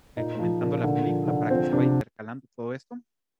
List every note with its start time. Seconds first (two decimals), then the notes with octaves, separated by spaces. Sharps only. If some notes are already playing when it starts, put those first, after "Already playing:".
0.17 A#2 D#4
0.39 F3
0.61 A#2
0.84 D3
1.05 F3
1.28 D3
1.50 F3 C4
1.73 C3 D4